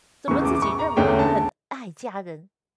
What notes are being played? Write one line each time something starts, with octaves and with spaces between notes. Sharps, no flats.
E2 C#3 E3 C#6
D6
D6
C#6
A#5
E2 D3 A3 C#4 G5
A5